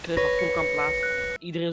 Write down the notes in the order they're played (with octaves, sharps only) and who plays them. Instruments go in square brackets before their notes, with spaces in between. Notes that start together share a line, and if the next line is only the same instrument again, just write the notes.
[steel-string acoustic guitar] B4 C#5 [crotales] A#6
[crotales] C#7
C#7
C#7
F#6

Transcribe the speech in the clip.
clip van Vulkan plaatst. Iedereen